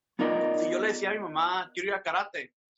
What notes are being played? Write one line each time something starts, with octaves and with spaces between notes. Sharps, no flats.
B3 D#4 F4 A#4 D5 D#5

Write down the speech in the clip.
Si yo le decía a mi mamá, quiero ir a karate,